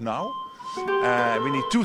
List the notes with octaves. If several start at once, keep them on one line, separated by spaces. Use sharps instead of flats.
C6
B5
C6
F#4
G4 C6
B4
A#4
A4
B4